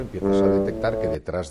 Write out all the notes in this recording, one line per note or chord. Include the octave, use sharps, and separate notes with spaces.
G2
A2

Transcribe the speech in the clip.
empiezas a detectar que detrás